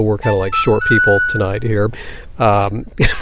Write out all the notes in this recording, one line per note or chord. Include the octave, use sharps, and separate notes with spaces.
A5
E6
F#6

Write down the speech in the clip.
we're kind of like short people tonight here. Um,